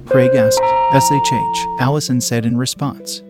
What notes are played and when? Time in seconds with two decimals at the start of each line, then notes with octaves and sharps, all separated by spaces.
0.11 C5
0.57 A#5